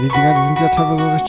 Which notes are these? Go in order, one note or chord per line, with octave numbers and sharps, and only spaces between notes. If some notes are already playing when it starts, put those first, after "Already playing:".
Already playing: B4
C#6
F#4 B5
C#6
F#4 B5
D6
F#4 C#6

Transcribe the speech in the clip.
die Dinger, die sind ja teilweise auch recht